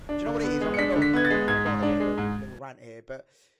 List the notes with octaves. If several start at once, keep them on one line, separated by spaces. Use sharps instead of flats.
D4
D3
B3
G#3
C#7
D4 B6
D3
B6
B3 G#6
A6
G#3
G#2 G#6
G#2
D4
G#3
G#2